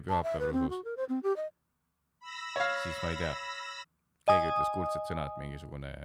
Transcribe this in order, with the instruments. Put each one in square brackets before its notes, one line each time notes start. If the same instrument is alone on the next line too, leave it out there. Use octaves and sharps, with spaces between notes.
[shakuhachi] A5
E5
B4
C4
F#4
A#4
C5
C4
G4
D#5
[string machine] B5 E6 A#6
[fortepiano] C#5 F5
[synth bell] D#5 G#5 D#6